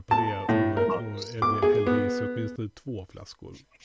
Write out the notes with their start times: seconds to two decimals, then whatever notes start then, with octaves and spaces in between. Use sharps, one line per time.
0.11 A5
0.49 A2
0.77 A#4
1.42 D6
1.62 G#4
1.87 B3